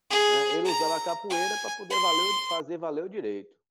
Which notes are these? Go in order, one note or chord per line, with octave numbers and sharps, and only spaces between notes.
G#4
A#5
G#5
C6